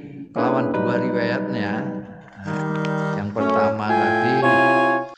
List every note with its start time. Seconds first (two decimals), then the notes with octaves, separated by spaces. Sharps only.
0.36 A#3 C#4 D4 E4 G#4 B4
0.74 F#3 G3 D#4 B4
2.46 D#3 G3
3.38 F#2 A3 C#4
3.88 A2 F4 G5 G#5
4.41 C3 E4 F4 C#5 G#5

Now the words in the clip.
kelawan dua riwayatnya. Yang pertama tadi